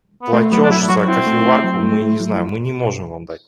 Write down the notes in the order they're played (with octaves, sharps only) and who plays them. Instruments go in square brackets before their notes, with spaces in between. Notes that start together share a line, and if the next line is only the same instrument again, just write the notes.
[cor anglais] B3
[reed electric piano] A3 [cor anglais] C4
[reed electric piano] F#3 [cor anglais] B3
[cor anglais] D4
[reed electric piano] F#3 [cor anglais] E4
[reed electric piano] F#3 [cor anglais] F#4
[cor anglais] C4 [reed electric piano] E4
[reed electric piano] A3
E4
F#3
A3
E4
F#3